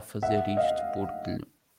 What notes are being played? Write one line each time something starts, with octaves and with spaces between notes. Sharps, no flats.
E5 F#5
D#5 F5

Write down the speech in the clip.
fazer isto porque,